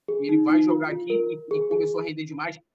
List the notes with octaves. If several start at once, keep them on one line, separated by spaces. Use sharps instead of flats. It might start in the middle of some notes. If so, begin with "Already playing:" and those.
G#4
D#4
D#4
F4
F4
A#4
G#4
G#4